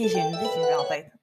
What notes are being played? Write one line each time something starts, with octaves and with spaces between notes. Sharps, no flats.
A4
G5
E5
B4
F#5
C#5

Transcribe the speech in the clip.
j'ai une idée qui me vient en tête.